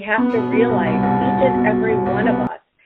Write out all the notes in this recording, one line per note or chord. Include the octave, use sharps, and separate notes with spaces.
B3
B2
B3
C2
C2
C2
C2
B2
B2
B2
C2
C2
B3